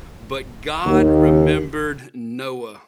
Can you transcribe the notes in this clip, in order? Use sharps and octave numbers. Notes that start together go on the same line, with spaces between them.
D#2